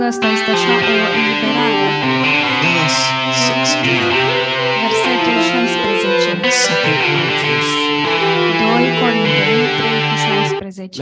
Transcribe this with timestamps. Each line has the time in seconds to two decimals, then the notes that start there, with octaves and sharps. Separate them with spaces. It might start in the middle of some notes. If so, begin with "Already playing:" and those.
Already playing: G4
0.23 A3
0.53 F3
0.83 F3
1.13 D3
1.43 C4
1.58 A4
1.74 G4
1.88 D4
2.03 C3 C4
2.18 D3 C4
2.33 D4
2.43 B2
2.48 C4
2.64 C3
3.24 C4
3.39 B3
3.54 C4
3.68 D4
3.84 C3 F4
3.98 B2 F4
4.10 C3 G4
4.29 B4
4.44 C5
4.59 B4
4.89 A4
5.04 F3 F4
5.19 E4
5.34 E4
5.49 F4
5.64 G4
5.79 B4
5.84 A4
6.04 B4
6.25 C5
6.40 B3 C5
6.54 B4
6.64 G3 B4
6.84 C3 A4
6.97 G4
7.00 D3 F4
7.15 E3
7.25 G4
7.30 D3
7.44 D3 A4
8.05 E3 A4
8.20 G4
8.35 F4
8.50 E4
8.65 G4
8.75 F4
8.86 G4
8.95 A4
9.25 D3 B4
9.45 A4
9.66 G4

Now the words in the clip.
ăsta este așa o eliberare. Verse 16 Versetul 16. 2 Corinthians 3. 2 Corinteni 3 cu 16.